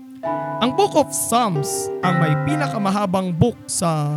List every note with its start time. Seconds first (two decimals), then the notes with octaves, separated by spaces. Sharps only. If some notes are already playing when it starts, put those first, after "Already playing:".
0.23 D3 E3 B4 E5 G#5 B5
1.56 G4 A#4
2.03 D3 C4 B4 G5 E6 F6 A#6 B6
2.49 G#4 C5 D#5 F5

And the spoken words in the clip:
Ang Book of Psalms ang may pinakamahabang book sa